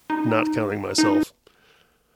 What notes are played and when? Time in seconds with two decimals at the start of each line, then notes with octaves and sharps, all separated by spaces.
0.10 D#4
0.98 D#4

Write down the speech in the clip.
not counting myself.